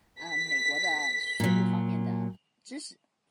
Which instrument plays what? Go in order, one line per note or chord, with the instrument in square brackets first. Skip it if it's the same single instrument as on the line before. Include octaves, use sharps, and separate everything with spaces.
[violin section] B6
[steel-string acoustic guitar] A#2 F#3